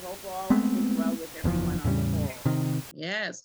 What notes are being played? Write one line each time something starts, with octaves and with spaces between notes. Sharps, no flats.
G#3 A3 B3 C4
F#1 E2 C3 F3
E2 A2 C#3 G3
C3 D#3